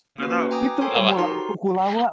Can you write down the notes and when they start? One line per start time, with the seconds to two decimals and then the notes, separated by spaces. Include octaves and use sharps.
0.18 A#3 C#4 F#4 B4
0.51 G5 G#5 A#5 D6 D#6
0.81 A4 A#4 C5 C#5 G5 C6
1.17 D#4 F#4 G4 A#4 A#5 C6